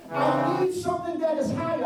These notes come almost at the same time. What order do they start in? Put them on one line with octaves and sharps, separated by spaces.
E3 C#3 C4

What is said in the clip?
I need something that is higher.